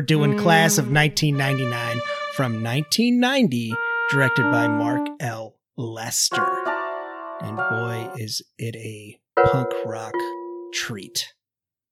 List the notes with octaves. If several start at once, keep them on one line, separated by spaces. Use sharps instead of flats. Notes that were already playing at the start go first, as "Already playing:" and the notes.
G#3
D5
A#4
D4
F4 F#4 C5 C#5
E4 D5 A5 A#5
F#3 F5
F4 A#4 B4 C#5 F#5
F4